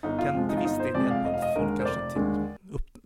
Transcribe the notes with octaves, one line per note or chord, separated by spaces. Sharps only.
G1 D#4
F4
F2 C3 F3 G#3
D#4
F4
G1 D#4
C5
F2 C3 F3 G#3 D5
F5
F1 D#5
F5
D#5
D#2 D3 G#3 A#4
C5
F1 D5
D#2 D3 G#3